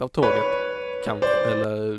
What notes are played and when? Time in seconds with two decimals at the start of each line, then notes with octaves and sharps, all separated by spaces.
0.23 B4 C#5
1.22 C5 D5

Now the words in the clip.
av tåget kan eller